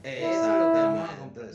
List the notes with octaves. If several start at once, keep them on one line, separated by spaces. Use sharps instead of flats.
E4